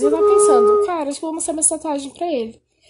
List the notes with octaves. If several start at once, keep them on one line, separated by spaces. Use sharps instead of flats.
G#4
A4
G#4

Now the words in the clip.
E eu tava pensando, cara, acho que eu vou mostrar minha tatuagem pra ele.